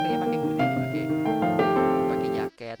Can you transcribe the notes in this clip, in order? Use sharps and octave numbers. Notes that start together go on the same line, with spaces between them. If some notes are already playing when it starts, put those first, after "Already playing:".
Already playing: D#3 G5
A#3
A#3
D#3
C3 F5
C3
D#3
D#3
A3 G5
F3 F5
A3 G4
C4 A4